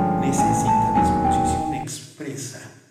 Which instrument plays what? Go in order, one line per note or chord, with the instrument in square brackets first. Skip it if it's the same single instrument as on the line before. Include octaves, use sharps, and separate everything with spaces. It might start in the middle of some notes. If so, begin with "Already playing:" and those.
Already playing: [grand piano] G2 D3 F3 G#3 C#4 [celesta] G5
[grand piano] A#1 A2 E3 [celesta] G#5
[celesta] A5
[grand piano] E1 D#2 D#3 F#3 [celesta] G#5
[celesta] G5